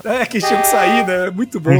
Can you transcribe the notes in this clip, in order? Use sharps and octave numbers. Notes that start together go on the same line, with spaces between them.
G4 G#4 D#5